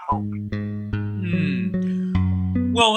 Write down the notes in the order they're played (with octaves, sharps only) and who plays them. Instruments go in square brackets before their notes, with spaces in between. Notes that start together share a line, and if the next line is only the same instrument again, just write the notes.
[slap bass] G#2
G#2
G#2
F#3
F#3
F#2
B3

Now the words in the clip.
hope. Hmm. Well,